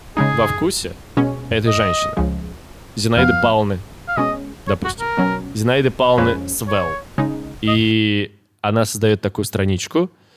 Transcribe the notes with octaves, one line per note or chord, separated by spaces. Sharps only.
C#3 G#3 D#4 G#4
B2 G#3 C#4
D#5
C#2 C#3 F3 G#3
F2 F3 B3 F5
F5
B2 G#3 C#4 D#5
C#5
F#4
A#4
B2 F#3 C#4
F2 F3 G#3 C#4 B4
C#5
C#3 G#3 D#4
D#5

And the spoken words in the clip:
во вкусе этой женщины. Зинаиды Павловны, допустим. Зинаиды Павловны Свел. И она создает такую страничку,